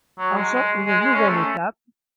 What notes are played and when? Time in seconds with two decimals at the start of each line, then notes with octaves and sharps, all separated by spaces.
0.18 F#3
0.36 G#3
0.55 G#3
0.87 G#3
1.01 G#3
1.14 C#4
1.29 A3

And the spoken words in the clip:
en sont une nouvelle étape,